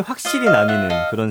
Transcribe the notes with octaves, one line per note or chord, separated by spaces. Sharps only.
F4 D#5 F5
C#5 D#5 F5
F4 E5 F#5
A4 D#5 F5